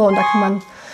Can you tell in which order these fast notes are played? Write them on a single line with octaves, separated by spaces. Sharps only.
C6 G#5 C#6 D#6